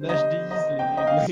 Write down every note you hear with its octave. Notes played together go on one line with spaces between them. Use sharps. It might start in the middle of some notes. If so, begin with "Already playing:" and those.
Already playing: D3 G3 C5
D#5
D#5
G5
D#5
F5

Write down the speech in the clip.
HDise les, les Oui.